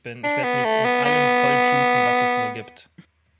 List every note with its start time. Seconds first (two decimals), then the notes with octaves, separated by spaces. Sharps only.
0.23 D4
0.44 B3
0.64 A3
0.84 B3
1.05 B3